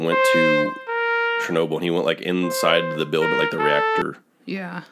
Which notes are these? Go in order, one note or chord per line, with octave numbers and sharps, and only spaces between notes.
C5
A#4
C5
A#4
A4